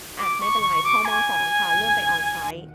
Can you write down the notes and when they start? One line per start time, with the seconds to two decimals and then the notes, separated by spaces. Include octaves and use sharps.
0.19 D6
0.41 C#6
0.62 C#6
0.84 D6
1.05 G#5